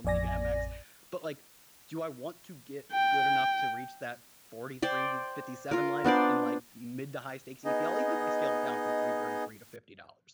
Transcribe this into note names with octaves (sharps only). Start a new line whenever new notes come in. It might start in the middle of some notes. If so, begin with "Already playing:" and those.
A1 F2 D5 G#5 A#6
G5
C5 D5 G5
F4 A#4
B3 D4 C5 D5
B3 D#4 G#4 D#5